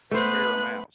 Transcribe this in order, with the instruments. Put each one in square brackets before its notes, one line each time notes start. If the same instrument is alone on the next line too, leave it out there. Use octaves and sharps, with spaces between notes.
[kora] A3 C5 [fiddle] B3 F#6 [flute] B4